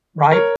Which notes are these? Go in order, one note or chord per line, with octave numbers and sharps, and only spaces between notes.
A#4 C#5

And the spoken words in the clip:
right?